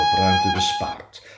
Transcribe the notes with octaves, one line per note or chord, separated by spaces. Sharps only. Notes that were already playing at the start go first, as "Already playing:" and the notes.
Already playing: G#5
G#5